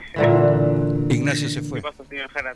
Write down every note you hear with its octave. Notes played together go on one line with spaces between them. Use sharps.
A#2 D3 E3